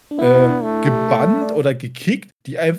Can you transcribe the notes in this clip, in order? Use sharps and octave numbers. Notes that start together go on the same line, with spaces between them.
D4
B3 E4
E4
D4
A3 E4
G4
A4
D5